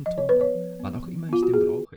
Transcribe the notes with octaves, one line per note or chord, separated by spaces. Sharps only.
F3 D#5
C#5
B3 B4
C#5
F3
B3
F3
B3 F4
F#4
B3 G#4